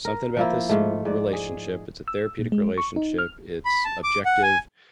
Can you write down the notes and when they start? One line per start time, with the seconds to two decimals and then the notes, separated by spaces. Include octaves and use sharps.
0.05 A#4
0.37 F3 A#3 E4
0.69 G#2 A3
1.05 G#2 D5
1.33 G#4
2.08 E6
2.39 A#2
2.52 G#3
2.78 C#6
2.96 D#4
3.18 F6
3.65 B5
3.85 A5
4.04 D6
4.25 F#5
4.43 G#5